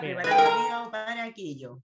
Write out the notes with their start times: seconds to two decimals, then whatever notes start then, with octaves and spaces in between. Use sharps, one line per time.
0.24 B4
0.31 G5
0.38 A#4
0.45 A#5